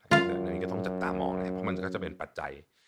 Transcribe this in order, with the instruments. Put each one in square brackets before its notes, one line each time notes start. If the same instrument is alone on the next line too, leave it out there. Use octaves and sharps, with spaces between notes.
[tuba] F#2 [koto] F4 F5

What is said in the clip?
ในนี้ก็ต้องจับตามองนะครับเพราะมันก็จะเป็นปัจจัย